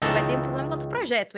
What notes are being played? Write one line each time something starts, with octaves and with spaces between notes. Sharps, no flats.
C#2 D#3 E3 A4 A#5